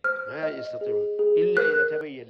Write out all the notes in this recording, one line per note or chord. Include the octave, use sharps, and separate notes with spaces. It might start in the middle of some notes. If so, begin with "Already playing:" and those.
C5 F6
D#5
G#4
G#4
A#4 F#6